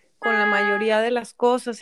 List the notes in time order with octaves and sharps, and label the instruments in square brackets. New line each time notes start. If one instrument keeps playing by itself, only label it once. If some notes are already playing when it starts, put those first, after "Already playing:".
[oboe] G#4